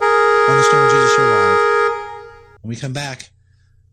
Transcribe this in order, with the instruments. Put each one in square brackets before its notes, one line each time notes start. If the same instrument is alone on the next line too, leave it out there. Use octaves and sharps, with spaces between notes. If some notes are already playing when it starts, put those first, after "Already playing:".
[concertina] G#4 A#4